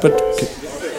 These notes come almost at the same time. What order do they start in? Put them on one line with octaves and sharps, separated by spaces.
A4 B4 F#5 C5